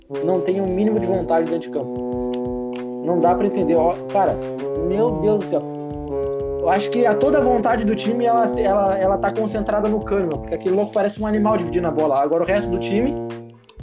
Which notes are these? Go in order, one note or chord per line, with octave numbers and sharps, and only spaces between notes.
C#3
A2
A#2
B2
B2
B2
B2
C3
C#3
D#3
D3
C#3
C3
C3
B2
A2
A#2
A2
A#2
A#2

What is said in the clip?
não tenha o mínimo de vontade dentro de campo. Não dá pra entender. Ó, Cara, meu Deus do céu. Eu acho que a toda a vontade do time ela, ela, ela tá concentrada no Kahneman, porque aquele louco parece um animal dividindo a bola. Agora o resto do time